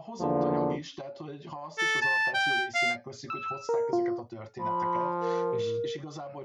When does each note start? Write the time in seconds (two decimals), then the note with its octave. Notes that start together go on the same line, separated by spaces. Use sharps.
0.20 E2 D3 F3 A#3
1.78 A4
2.02 A5
2.34 G5
2.74 F5
3.30 E6
3.69 A#4
3.93 F4
4.60 F3 B5
5.21 A#4